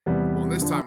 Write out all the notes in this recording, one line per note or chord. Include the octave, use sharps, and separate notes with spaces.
E2 C3 G3 B3
D3 F3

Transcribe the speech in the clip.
Well, in this time